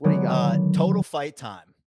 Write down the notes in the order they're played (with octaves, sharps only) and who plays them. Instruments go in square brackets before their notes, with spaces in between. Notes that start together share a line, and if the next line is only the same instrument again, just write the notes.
[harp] D3 D#3 F#3 G#3 B3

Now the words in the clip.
What do you got? Uh, total fight time